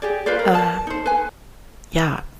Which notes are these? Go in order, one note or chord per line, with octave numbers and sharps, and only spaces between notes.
G4 G#4 D5
F4 B4 C5 D5
A#4
A5
D#4 C5
B4 G#5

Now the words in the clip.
äh, ja,